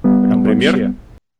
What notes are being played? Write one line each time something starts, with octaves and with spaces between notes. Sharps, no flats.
G3 B3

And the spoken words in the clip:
Прям Например? вообще.